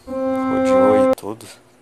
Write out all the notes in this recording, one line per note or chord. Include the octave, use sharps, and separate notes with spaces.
C4